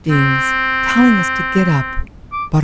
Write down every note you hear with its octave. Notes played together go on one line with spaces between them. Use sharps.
C4
D6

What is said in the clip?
dings telling us to get up, but